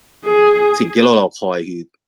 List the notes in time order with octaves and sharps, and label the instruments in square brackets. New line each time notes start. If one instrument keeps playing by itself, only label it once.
[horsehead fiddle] G#4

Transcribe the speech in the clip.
สิ่งที่เรารอคอยคือ